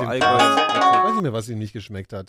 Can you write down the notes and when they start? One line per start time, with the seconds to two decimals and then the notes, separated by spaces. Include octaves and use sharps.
0.21 D#3 F#4
0.39 G#3 C#4 G#4
0.57 D#3 G#4
0.69 G#4
0.75 G#3 C#4
0.81 F#4
0.93 F#3